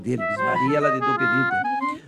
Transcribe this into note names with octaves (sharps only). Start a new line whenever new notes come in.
E5
C5
B5
A4
D#5
G#4
F4
F#5
G#5
C6